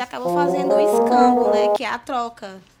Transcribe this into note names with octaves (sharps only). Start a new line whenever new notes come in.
F3
F#3
F#3
G#3
A#3
B3
A#3
G#3